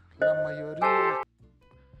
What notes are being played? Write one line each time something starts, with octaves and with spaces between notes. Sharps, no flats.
C5 D#5
G4 A4 C5 G#5 A5